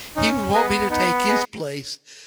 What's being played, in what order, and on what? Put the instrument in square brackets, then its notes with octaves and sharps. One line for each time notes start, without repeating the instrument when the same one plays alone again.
[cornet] C#4 [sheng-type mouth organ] D#4
[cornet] B3 [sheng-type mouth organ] G#4 B4 D#5
[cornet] B3 [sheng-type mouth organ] D#4
[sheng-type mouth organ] G#4 B4 D#5